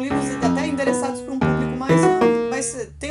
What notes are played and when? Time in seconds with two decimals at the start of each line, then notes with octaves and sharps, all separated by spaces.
0.10 C#2
0.42 F2
0.87 B3
1.41 D#2
1.89 E3
2.03 F#4
2.21 A#3